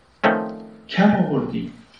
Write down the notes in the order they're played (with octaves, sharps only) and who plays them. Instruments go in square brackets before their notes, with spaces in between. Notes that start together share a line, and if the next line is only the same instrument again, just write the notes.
[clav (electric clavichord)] D#3 F3 A3 C4 C#4